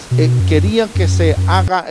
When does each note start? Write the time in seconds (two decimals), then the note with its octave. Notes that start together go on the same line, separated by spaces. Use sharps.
0.11 B2
0.40 F#2
0.95 F#2
1.37 F#2